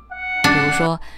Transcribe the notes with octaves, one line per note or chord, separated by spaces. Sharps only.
F#5
D4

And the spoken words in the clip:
比如说